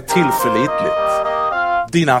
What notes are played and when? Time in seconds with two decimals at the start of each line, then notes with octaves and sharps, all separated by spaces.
0.10 C4 D#4 G4 A#4
0.39 A#3 F4 C5
0.68 A#3 F4 D#5
0.96 G3 A#3 G4
1.24 A#3 G4 D#5
1.52 C4 F4 F5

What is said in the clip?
tillförlitligt. Dina